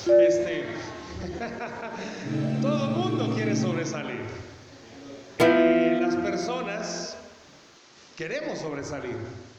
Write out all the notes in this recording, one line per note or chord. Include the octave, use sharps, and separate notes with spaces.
F4 D5
A#2 C#3 A3 D#4 G5 E6
F3 B3 E4